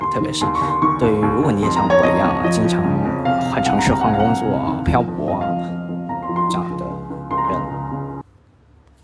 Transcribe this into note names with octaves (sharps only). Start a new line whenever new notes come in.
D#2 C6
D#3
D#2 C6
C#6
D#2
C6
D#3 C#6
D#2
D#2
D#2
F2 C6
A#5
F2
C#5
F2 D#5
F2
F3 D#5
F3
C#3
F2
C3 F5
C3
F5
C2 F#5
A#5
C3
A#5
F#5
C2 G#5
F5
F#5
C2
C3
D#3
F3
F2
F2 D#5
F5
F2
F2
F2
F2 A#5
C6
F3
C6
F3
C#2
C#2
C#2
C#2 C6
A#5
C6
C#3
C#2
C#3